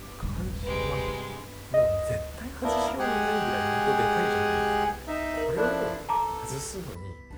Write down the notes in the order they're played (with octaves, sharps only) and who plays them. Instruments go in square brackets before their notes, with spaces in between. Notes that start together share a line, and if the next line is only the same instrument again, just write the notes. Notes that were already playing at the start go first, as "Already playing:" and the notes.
[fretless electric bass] D#1 G#1
[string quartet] C3 G3 G#3 [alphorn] B4
[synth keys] D#5
[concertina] A#3 B3 D4 E4 A#4
G#3 G4 G#4 F#5 G#5
[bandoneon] D#4 E5
[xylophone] A#4
[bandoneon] F3 D4 E4 [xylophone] A4 D5 F#6
[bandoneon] A4 [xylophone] A5 A#5 D6